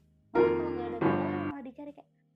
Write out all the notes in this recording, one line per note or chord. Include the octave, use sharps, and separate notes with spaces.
F2 D#3 A#3 F4 A#4
G1 G2 F3